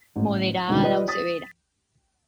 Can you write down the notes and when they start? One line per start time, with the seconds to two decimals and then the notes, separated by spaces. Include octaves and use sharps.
0.16 A1
0.68 E1 C#2 B2 D3 D#3
0.82 F4 G4 B4 D5 D#5
1.08 D#6 A6 B6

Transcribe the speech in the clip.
moderada o severa.